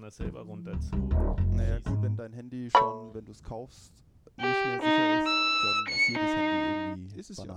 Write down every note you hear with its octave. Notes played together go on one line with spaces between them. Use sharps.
F3 E4
D1
C2 G#3
D1
F1 F2
G#2 G#3
A3 C#5 B5
G4
D#4
E6
C#7
D#4